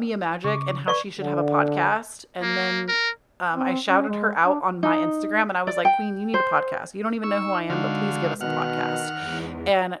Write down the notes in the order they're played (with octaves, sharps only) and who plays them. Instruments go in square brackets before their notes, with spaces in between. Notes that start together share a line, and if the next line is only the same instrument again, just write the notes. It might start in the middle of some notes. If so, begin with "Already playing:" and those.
[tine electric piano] C#3 [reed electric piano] C#6 D6
[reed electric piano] B4 [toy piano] D5 C#6
[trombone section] D3
[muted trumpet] A#3
A#4
[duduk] C4
C#4
G#3
D4
[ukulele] D#4
D5
G5
C5
[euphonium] D#4 [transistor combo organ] C#6 E6
[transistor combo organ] D3 F#4 F5 [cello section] G#3
[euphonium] B2 [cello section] D#3 [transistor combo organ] F#5 F6
[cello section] E2 [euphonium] G#2